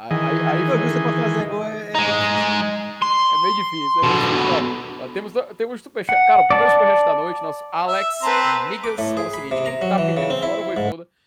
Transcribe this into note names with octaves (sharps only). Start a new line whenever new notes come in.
D#3 E3 G#4 D#5
G#3 D#4
C6
B2 D3
F#5
D5 A5
E5
C4 B4 A5 A#5 C6
D6
A2
G#4
B5
C3
A#5
F#3
E3
C#3
C4
E4
G#2